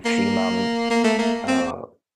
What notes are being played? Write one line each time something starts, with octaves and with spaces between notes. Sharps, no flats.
A#3
A#3
A3
A#3
C4